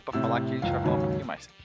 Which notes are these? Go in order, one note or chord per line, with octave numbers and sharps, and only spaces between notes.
A2 C3 E6
F#1 C#2 F5
D#2 G#2 C#3 F#3 C#4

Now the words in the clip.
para falar aqui, a gente vai falar um pouquinho mais.